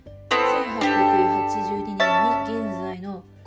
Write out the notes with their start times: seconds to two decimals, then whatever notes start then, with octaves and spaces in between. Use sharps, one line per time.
0.31 B3 C4 E4 A4
0.81 D4 G4 A4
2.00 C#4 E5 A5